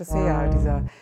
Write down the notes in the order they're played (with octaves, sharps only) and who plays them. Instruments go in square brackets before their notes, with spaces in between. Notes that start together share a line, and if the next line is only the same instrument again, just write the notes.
[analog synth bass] A1 [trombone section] D#3
[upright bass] D#1 C2